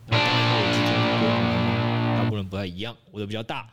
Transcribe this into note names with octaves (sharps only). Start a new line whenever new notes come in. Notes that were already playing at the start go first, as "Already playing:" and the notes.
A#2 D4